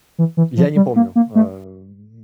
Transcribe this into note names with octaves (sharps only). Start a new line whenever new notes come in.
E3
E3
F3
G3
A#3
A#3
A3